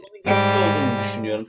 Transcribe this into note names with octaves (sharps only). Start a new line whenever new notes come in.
G#2 G3